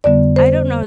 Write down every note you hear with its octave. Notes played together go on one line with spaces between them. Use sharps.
F2 D3 G3 B3 D5
C5